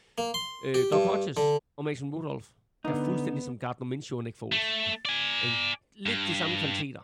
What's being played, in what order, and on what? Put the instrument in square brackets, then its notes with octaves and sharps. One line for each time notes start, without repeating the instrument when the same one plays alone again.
[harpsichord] A#3
C6
G4
G2
D3
[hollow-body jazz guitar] D3 D#4 [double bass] B3
[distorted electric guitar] A3
D5 G#5
G2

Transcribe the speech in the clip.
Øh, Doc Hodges og Mason Rudolph er fuldstændig som Gardner Minshew og Nick Foles. ikke? Lidt de samme kvaliteter.